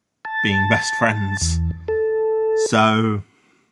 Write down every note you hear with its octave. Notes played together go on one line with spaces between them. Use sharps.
A5
E2
A4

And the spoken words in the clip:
being best friends. So